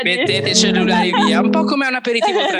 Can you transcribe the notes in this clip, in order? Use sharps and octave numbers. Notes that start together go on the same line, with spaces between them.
A2 C#3
F#3 A3
G#3 B3